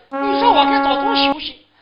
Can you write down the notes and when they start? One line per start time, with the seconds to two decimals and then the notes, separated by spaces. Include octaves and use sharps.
0.13 C#4
0.54 C#4
0.95 C#4